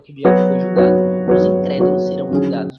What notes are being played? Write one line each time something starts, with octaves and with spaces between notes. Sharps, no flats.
F#3 B3 F#4 C#5
F#3 B3 F#4 C#5
F#3 B3 F#4 C#5
F#3 B3 F#4 C#5
D3 F#3 C#4 G#4